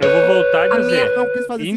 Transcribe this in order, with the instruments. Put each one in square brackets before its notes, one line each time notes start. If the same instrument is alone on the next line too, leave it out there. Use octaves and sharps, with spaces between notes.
[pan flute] B4 [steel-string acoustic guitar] C#5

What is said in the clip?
eu vou voltar a dizer. minha- Eu não quis fazer CGI.